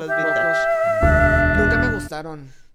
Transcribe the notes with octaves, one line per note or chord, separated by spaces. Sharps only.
G4 E5
E1 D2 D4